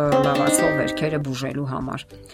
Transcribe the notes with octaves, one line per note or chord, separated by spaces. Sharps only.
C4
C4
D4
D#4
G4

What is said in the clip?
լավացող վերքերը բուժելու համար։